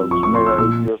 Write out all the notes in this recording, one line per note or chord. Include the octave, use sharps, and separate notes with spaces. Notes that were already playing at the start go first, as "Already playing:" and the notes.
Already playing: F3 C4 E6
F3 C#6
C#6
F3 C6
E6
A#2 E6